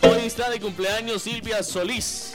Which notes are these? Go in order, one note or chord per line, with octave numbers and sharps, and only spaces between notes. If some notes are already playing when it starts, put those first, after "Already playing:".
C4 D#4 A#4 E5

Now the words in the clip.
Hoy está de cumpleaños Silvia Solís.